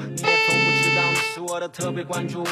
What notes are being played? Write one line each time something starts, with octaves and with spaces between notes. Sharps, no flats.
A4